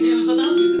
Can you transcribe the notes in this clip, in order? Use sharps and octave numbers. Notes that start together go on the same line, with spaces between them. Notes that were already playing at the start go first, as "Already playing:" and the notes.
Already playing: E4
F4
F#4